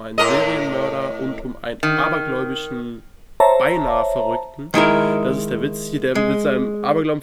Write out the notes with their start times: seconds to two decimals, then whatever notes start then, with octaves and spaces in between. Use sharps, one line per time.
0.18 A2 A#4 D#5
1.83 D#3
3.40 C5 C#5 E5 A5 A#5
4.74 D#3 G#3 E4 A#4
6.15 G#3